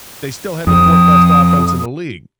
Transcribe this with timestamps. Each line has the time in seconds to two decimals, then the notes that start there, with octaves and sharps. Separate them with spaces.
0.67 F2 F3 D#6